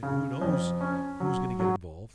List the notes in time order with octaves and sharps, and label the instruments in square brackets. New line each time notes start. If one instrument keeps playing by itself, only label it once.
[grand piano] C#3
F2
C#4
F#3
F#3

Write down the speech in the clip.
who knows who's going to get involved,